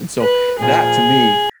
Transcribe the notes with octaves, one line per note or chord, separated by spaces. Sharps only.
B4
A#2 F3 G#4